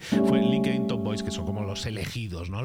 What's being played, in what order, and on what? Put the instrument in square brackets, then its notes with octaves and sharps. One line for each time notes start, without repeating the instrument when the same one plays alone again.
[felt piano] G3 A3 C#4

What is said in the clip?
Fue LinkedIn Top Voice, que son como los elegidos, ¿no?